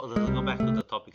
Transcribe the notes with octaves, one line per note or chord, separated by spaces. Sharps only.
G#3
C2 C3 G3
C3 A3